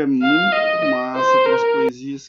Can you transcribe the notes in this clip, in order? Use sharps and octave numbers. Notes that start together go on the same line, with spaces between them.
F5
D#5
C5
A#4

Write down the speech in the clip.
é muito massa, tem umas poesias